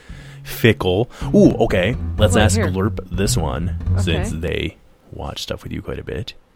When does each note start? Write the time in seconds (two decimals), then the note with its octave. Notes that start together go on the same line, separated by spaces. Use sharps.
0.09 C#3
1.22 C#3
1.45 A2
1.70 E2
1.93 E2
2.18 F#2
2.29 A2
2.40 F#2
3.14 A2
3.26 B2
3.38 A2
3.62 E2
3.80 E2
3.86 F#2
4.10 F#2
4.22 A2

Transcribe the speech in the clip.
fickle. Ooh, okay. Let's What, ask here? This one since they watch stuff with you quite a bit.